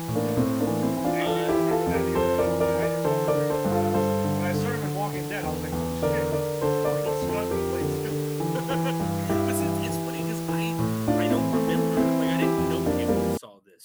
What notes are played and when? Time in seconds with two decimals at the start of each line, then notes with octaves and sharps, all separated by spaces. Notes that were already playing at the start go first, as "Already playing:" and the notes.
Already playing: E3
0.08 A2
0.15 A#3 D4
0.37 A2 A3 C4
0.60 A#3 D4
0.67 E3
0.82 C4 E4
0.97 E3
1.04 D4 F4
1.26 E3 F4 A4
1.48 E4 G4
1.56 E3
1.71 F4 A4
1.86 F2
1.93 G4 A#4
2.15 F2 A4 C5
2.38 A#4 D5
2.46 E3
2.60 A#4 D5
2.75 E3
2.82 A#4 D5
3.04 D3 A4 C5
3.28 A#4 D5
3.35 D3
3.50 A4 C5
3.65 G2
3.72 F4 A4
3.94 G2 A4 C5
4.24 D3
4.53 D3
4.83 D3
5.13 D3
5.43 E2
5.72 E2
6.02 D3 A#4 D5
6.31 D3 A#4 D5
6.61 D3 A4 C5
6.84 A#4 D5
6.92 D3
7.06 A4 C5
7.21 F2
7.29 A4 C5
7.51 F2 G4 A#4
7.81 D3
8.11 D3
8.40 E3
8.70 E3
9.00 G2
9.29 G2 E4 G4
9.59 E3
9.89 E3
10.19 E3
10.48 E3
10.79 A2
11.08 A2 D4 F4
11.30 C4 E4
11.37 E3
11.53 A3 C4
11.67 E3
11.75 A3 C4
11.97 E3 C4 E4
12.27 E3
12.41 E4 G4
12.57 F2
12.86 F2 A#3 D4
13.08 G3 A#3
13.16 E3